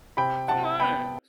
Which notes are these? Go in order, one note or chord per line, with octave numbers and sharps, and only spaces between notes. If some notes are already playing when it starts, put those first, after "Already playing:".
C3 G5 B5
C3 F#5 A5
B3 G5 B5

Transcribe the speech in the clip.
정말